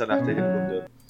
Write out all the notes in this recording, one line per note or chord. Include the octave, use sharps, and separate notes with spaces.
C#4
B2
E3
F#3